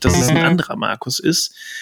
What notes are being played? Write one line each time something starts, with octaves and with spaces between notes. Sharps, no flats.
F2
F3
B2
D#3
E3